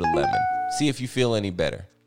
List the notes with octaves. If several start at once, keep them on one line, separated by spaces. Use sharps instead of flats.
G#5
F4
G5
F#5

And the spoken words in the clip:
of lemon? See if you feel any better.